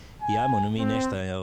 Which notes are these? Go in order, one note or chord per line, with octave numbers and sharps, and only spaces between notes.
G#5
C4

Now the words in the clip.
i ajmo mi nešto